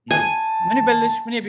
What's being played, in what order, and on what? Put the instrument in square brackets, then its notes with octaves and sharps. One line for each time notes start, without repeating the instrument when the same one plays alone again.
[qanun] G#5 [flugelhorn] A5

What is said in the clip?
مم. من يبلش؟ من يبي